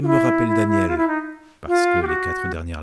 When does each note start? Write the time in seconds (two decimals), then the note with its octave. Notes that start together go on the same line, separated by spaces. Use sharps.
0.03 F4
0.07 E4
0.48 E4
0.68 E4
0.88 F4
0.97 E4
1.08 D#4
1.68 F4
2.02 G4
2.07 F#4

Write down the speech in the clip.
me rappelle Daniel, parce que les quatre dernières